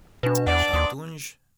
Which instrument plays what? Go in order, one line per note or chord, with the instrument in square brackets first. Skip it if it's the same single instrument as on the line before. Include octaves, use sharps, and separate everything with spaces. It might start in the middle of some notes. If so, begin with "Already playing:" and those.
[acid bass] B2 [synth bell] D4 B4
[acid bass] E2 [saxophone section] D4 D5 [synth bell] F#5
[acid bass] D#2 [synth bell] C6 D#6